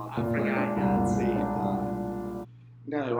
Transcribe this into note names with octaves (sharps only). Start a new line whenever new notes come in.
A#2
G#3
D4
C2
A#2
G#3
D4
C2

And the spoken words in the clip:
I Lubbock. but forgot. Yeah, that's The uh, no,